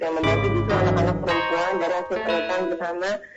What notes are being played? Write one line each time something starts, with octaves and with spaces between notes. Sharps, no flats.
G#1 C#3 G#3 B5 D6
G#1 F#2 D3 E3 F#3 D#5
C5 D#5 G#5 A#5 C#6
A3
E4 B4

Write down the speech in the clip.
Yang membantu justru anak-anak perempuan dari hasil pernikahan bersama